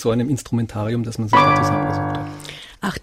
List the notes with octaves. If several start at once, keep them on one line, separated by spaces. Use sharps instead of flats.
G1 C#5 B5 D6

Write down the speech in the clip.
so einem Instrumentarium, das man sich da zusammengesucht hat. Acht